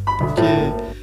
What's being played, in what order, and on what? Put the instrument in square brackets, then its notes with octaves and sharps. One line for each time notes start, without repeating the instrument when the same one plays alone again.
[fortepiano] B5
D2
A2
A#3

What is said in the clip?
Porque